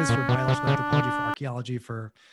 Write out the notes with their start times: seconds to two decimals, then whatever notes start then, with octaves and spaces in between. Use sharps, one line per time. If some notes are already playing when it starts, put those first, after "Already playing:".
Already playing: C#4
0.09 A#2
0.29 B2 D4
0.48 C3
0.67 C#3
0.93 D3